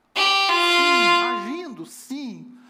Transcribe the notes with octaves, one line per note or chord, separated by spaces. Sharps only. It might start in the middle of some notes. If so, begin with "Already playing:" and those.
G4
F4